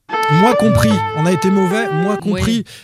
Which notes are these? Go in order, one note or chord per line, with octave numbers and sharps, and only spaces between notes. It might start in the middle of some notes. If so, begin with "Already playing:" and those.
A4
D5
A4
A4
G4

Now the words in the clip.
Moi compris, on a été mauvais, moi compris,